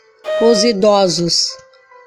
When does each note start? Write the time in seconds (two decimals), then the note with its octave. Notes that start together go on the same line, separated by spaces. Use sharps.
0.26 D#5